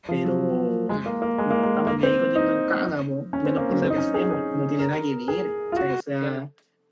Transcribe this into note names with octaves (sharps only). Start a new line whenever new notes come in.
F3
F#3
G#3
A#3
A#3
G#3
A#3
G#3
A#3
C4
D#4
C#4
C4
A#3
F#3
C4
D#4
C#4
G#4
G#4
A#4
G#4
F4
F#4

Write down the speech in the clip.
Pero Mm. No estamos ni ahí cogiendo en cada, po, menos con Sí. lo que hacemos, no tiene nada que ver, ¿cachai? O sea, Claro.